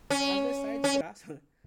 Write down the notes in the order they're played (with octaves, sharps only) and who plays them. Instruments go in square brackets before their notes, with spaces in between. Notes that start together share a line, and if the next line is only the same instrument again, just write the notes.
[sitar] C#4
C#4